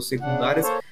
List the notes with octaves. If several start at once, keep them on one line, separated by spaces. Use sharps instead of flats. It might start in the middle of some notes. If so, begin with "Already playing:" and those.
A#2
C#3 D4 F#5
A#3 A4 C5 C#5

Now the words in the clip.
secundárias,